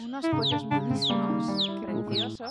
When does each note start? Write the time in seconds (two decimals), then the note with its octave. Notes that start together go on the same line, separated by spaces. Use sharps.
0.24 E4
0.32 C#3 D#4
0.52 C#3 D4
0.71 C#3 D4
0.90 C#3 C4
1.09 G3 A#3
1.29 D#3
1.48 G3
1.68 E4
1.88 G#3
2.07 A2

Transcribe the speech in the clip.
Unos pollos monísimos, preciosos.